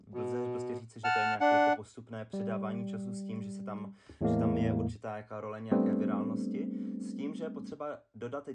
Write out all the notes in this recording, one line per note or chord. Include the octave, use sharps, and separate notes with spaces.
B2
F#5 A5 F6
D4 F#5
G3
E2 A2 G#3 A#3
G3 A3 B3 C4 D4